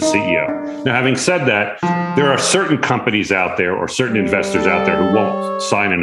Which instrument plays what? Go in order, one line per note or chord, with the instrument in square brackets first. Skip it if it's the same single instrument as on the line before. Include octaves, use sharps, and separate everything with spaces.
[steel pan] D#4
D4
[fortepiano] F3
[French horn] G3
[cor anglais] A4
C#5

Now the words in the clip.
CEO. Now, having said that, there are certain companies out there or certain investors out there who won't sign an